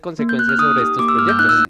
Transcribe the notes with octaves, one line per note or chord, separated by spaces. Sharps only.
A#3
G6
A#3 F#6
F6
D#4 D#6
G4
A#3 D6
E6
A#3 F6
G6
D#4 F#6
E6